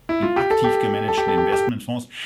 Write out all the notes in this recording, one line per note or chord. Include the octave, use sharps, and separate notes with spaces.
E4
F4
G4
A4
G4
A4
G4
A4
G4
G4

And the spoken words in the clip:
in aktiv gemanagten Investmentfonds,